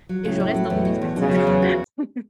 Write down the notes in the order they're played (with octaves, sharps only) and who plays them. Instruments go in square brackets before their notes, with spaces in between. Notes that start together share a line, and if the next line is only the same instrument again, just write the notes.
[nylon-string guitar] F#3
[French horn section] A2 [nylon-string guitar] C#3
[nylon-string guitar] E4
F#3
E2
B2
E2
[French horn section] C#3 [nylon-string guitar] F#3
[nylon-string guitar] F#3
E2
F#4